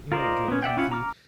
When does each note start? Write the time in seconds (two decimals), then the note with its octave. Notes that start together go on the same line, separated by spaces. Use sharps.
0.12 F4 A#4 C5 D5 D#5
0.48 B3 C#4
0.63 D5 E5 F#5 G5
0.77 C#4 E4 F4 F#5
0.91 A#5 D6 F6